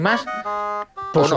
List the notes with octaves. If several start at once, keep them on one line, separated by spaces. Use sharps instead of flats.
C#5 D5 B5 C#6
D#5 F#5
G#3 G#4
G4
C#4 D#4 G#4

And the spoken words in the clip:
más? Por ¿O no?